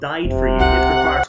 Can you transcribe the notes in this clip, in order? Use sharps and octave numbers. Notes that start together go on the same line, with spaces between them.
F1 C3
C2 F#5